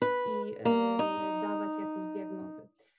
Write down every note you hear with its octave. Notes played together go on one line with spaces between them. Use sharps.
B4
A#3
D#4